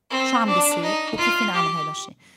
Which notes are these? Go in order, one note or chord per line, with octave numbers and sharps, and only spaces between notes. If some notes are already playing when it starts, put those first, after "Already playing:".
C4
D4
D#4
F4
G4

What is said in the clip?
شو عم بيصير؟ وكيف فينا أعمل هذا الشيء